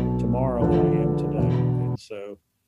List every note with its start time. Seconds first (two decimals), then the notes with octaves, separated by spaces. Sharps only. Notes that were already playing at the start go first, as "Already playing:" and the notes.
Already playing: B1 B2 C4
0.60 E2 D3 F3 D4
1.38 E2 B2